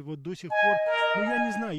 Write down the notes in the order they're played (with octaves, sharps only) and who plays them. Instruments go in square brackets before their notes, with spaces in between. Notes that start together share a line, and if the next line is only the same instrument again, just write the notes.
[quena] D#5 [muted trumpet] G#5
[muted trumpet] A#4
G#5